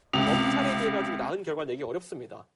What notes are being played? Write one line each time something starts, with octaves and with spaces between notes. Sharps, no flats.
C#2 C3 F7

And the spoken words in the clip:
검찰에 비해 가지고 나은 결과를 내기 어렵습니다.